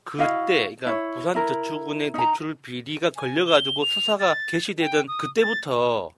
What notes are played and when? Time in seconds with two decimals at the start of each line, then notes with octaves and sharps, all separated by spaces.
0.18 E4 F#4 D#5 F5
0.87 E4 C#5
1.35 E4 A#4
2.14 D#4 A#5
3.16 G#5
3.47 G7
3.82 F7
4.19 A6
4.81 G5
5.08 D#6
5.42 A6